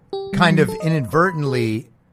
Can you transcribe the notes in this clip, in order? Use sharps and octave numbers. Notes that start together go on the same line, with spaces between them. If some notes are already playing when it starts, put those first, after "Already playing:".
G4
G3
F#3
A4
D#5
C5
B5
G#4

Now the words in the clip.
kind of inadvertently